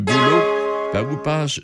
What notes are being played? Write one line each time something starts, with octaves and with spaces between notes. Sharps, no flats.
G#3 C#4 G#4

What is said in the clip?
goulot par où passe